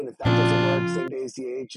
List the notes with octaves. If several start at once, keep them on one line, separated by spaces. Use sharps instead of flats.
F2 A#2 C#3 D4 F4